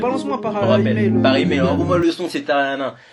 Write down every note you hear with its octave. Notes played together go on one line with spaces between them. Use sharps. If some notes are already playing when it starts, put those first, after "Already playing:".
Already playing: G#3
D#4
G#4
G#3
A2
G#3
A2
C4
D#4
F#2
F#2
D#3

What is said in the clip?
balance-moi par me euh, rappelle. email Par le- email, envoie-moi le son, c'est nain.